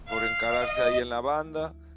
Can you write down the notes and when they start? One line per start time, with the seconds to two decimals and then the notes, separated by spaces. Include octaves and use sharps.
0.08 F5
0.61 D#5